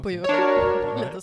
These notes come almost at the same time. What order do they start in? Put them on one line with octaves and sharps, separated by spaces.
C#5 D4 A#4 F#4